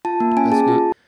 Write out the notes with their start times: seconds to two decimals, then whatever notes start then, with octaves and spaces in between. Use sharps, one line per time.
0.05 F4 A5
0.20 A#3
0.37 C#4 G#5
0.52 G#4 A5
0.68 F4